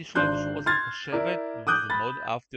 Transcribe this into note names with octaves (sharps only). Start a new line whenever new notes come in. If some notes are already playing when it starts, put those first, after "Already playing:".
G#1 D4 C6 F#6 G6
C6 F6 G#6 A6
E4 A#4 D5
D6 D#6 F#6 G6
B5 A6